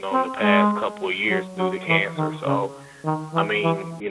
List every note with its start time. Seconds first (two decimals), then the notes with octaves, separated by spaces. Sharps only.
0.13 C4
0.42 G#3
1.29 F#3
1.58 F#3
1.88 E3
2.17 D#3
2.46 C#3
3.04 D#3
3.34 E3
3.63 E3